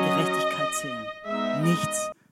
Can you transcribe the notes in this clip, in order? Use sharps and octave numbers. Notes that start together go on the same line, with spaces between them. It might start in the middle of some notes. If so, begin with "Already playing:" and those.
Already playing: F#3 C#4 D#5
G#3 B3 D#4 E5
D#5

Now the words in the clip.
Gerechtigkeit zählen. Nichts